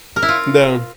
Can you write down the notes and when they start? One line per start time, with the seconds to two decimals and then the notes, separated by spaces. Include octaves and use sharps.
0.16 A#4
0.22 E4
0.29 F4